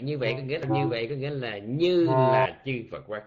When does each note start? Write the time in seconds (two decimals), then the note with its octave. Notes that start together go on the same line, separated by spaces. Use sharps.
0.22 C3
0.68 A2
2.02 C3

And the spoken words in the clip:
Như vậy có nghĩa là như vậy có nghĩa là như là chư phật quá